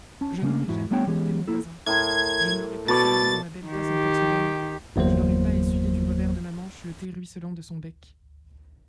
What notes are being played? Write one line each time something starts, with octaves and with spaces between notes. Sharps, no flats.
C#4 A5
C#3 A3 A#3 C#4 D4
E2 G#2 E4 F#4
G3 A3 B3 D4 C#5 G5
E3 G#3 B3 C#4 G4 G#4
A#3 E4 A4
A2 A#4 C6 G#6
B2 A4 C#5 D5 A6
D#3 G4
G1 E2 F#3 A#3 C5